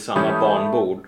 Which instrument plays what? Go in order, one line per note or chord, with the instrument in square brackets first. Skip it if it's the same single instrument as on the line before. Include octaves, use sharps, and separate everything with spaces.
[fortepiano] E3 G3 C#4 [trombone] A3 [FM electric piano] B5 D#6 G6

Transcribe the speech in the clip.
samma barnbord